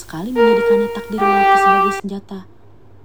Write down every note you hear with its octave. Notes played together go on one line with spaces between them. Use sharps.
A#4
G4